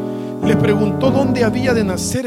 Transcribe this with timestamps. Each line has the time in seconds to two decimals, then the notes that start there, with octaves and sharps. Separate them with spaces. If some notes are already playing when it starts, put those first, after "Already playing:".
Already playing: B2 G#3 D4
0.42 F#2 D3 G#3 D4
1.03 A1 G#2 F#3 B3
1.65 F2 F3 G#3 D4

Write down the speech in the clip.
les preguntó dónde había de nacer